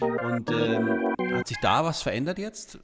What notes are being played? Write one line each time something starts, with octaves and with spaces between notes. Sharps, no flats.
A#3 G4 A#4 D#5
C5 D5 F5
D#3 B3 A#4 D5 F6 G#6
A#3 C#4 E4 F#4 B4 G5
F#3 B3 G5 C6
G#5 C6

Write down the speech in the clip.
Und ähm, hat sich da was verändert jetzt?